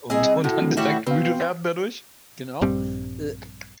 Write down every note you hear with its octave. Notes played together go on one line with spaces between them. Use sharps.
C2 G#4 D#5 G#5 E6
A2 E4 F#4 A4
D1
A2 D#3 G3 F#4 E5
B2 C4 B4 F5
A#1 G2 G3 C4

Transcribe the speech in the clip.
und, und dann direkt müde werden dadurch. Genau. Äh,